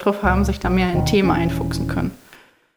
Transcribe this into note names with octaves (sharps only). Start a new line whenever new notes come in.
C#2 A#2
A#1 F#3
D#1 D2 B2 D#3
D#1 G#1 E3 C#4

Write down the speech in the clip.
drauf haben, sich da mehr in Themen einfuchsen können.